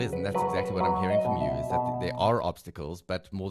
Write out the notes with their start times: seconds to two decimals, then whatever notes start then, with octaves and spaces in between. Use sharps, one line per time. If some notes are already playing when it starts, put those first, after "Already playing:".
Already playing: C#3 F#3
0.13 B4
0.35 F#3 B4
0.57 B4
0.80 F#3 B4
1.10 D#5
1.25 B2
1.41 E5
1.70 B2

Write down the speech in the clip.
is. And that's exactly what I'm hearing from you is that there are obstacles, but more